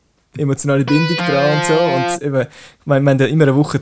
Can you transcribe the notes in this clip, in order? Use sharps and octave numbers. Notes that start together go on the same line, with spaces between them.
B4
F3